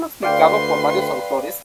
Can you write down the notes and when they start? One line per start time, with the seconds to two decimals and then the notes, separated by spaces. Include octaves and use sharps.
0.23 D2 B4 D5 F5 G5 C6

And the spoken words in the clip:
lo explicado por varios autores,